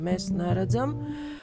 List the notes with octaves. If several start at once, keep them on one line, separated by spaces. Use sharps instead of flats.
G3
G3
A#2
A#2
D4
D4